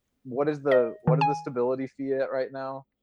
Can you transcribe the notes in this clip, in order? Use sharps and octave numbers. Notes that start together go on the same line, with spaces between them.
D#5
D#3
G#5